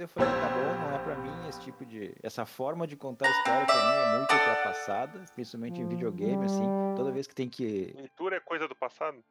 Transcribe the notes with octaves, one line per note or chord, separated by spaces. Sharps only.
A#1 B3 G4 C5 E6 G#6
B4 A#5
C4
D5 E5
A4 D5 F#5 D#6
F3
G3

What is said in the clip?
Eu falei, tá bom, não é pra mim esse tipo de, essa forma de contar história pra mim é muito ultrapassada, principalmente em videogame. Assim, toda vez que tem que Leitura é coisa do passado?